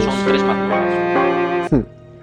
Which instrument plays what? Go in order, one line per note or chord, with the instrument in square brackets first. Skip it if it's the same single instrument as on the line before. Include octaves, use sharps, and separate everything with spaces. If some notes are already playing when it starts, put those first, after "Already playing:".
Already playing: [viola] G3
[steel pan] C#4 G4 C5
[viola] F3 [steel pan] G#4 C5 D#5 G5 C#6
[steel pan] C#4 G4 C#5 G5 C6